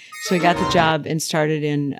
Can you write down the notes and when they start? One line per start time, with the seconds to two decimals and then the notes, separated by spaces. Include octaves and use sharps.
0.12 D#6 A#6 C7 C#7
0.25 A4 D#5 E6
0.39 B3 D#4 A#4 C#5
0.54 A1 D2 C3 C5 A#5 C6
0.76 A3 D#4 F#4 C5